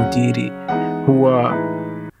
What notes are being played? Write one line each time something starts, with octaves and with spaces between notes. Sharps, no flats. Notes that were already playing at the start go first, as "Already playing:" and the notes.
Already playing: C#3 F#3 C#4 F#5
E3 G#3 B3 D#4 F#5
A2 E3 G#3 D#4 B4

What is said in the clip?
مديري هو